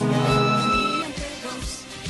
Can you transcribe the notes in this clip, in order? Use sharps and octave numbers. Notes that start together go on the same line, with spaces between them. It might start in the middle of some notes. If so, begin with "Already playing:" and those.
Already playing: C3 D#3 G#3 B3
E6